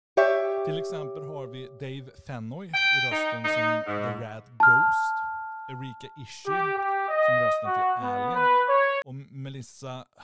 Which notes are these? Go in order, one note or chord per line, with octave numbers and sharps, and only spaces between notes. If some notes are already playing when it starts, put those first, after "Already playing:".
G4 C#5 E5
G5
D#4
D#4
G#2
A5 F6
G4
G4
D#5
F#4
B3
B4
C#5